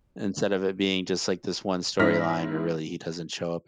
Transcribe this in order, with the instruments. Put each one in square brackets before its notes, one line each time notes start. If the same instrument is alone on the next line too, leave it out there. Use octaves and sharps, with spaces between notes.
[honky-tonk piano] G#2 C#4 E4 F6 A#6 B6